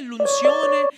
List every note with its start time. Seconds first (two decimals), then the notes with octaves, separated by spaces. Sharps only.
0.20 D5
0.25 C#5
0.45 D5
0.63 C#5